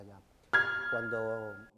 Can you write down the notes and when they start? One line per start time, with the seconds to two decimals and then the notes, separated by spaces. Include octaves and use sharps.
0.53 F6 G#6